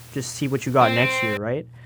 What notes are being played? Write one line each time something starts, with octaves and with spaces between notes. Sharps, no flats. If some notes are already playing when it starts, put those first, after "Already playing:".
C4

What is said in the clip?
just see what you got next year, right?